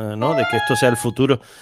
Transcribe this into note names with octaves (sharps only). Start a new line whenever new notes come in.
D4
E5
F5
G#5